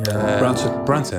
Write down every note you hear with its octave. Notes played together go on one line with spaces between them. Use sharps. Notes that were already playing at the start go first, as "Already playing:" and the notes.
Already playing: D#5
C2 A#2 A3 C4
C2 A#2 A3 C4 D5
F#3 A3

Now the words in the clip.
Brunson. Brunson?